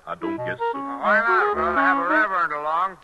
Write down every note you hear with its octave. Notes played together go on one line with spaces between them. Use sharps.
E4
B2
A#4
C#4
G#3
F#4
G#4
D2
C#4
D#4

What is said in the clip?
I don't guess so. Well, why not? We ought to have a reverend along.